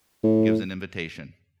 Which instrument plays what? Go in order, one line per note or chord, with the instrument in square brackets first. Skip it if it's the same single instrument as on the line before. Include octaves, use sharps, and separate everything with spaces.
[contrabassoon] A2